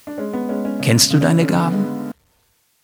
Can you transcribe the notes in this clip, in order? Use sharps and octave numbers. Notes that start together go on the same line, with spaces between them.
D4
G#3 C#4
B3
G#3 C#4
C#4
C#3 C#4
C#3
C#4
D3 C#4
B3
G#3
B3